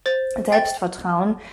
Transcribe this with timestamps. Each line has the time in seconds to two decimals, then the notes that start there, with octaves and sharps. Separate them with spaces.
0.06 C5 A6
0.52 G5 A6